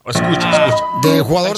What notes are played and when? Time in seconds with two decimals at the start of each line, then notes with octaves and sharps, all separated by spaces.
0.15 A#1
0.53 D#5
0.72 B5
1.04 C#4